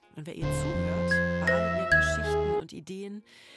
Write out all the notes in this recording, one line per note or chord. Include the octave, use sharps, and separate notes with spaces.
D#1 D3 C5
F2
G#6
C5 E5 A#6
D#2 G#6
G#4